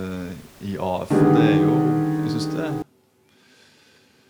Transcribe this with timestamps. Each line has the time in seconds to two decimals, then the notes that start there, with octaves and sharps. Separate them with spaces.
1.10 D3 D#3 G3 B3 G4 G#4